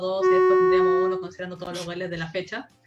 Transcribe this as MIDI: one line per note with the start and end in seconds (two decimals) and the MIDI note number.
0.19 1.31 66